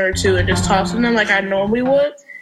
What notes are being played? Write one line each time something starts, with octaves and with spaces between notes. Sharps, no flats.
F2
G2
G2
F3
F3
G3
F3
C#3
D#3
F3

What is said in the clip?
or two and just talk to them like I normally would.